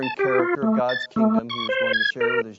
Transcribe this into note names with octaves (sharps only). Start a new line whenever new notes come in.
A5
G4
F4
A3
A6
A3
C#6
C5
G#6
A#4